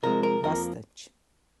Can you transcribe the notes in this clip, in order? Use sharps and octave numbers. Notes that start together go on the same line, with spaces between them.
C3 F3 G#3 A#4
A#4
F2 F3 A#3 A#4